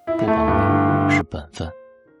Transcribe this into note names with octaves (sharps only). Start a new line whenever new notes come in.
E4
A3
G2
D3
D3